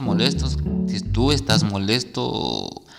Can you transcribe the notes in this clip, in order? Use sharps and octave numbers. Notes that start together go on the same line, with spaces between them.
E3 F3 G#3 B3
D2
F#3 A3
G1
D#3 F3 F#3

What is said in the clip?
molesto, si tú estás molesto